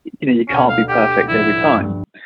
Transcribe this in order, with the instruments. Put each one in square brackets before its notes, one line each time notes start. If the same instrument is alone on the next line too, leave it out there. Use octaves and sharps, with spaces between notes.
[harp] D2 B2 [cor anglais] C#4
[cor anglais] F5
[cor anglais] G4 [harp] F#5
[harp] A2 F3 G3 [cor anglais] E4
[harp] G2